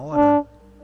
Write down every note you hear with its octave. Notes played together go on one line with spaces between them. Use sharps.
D4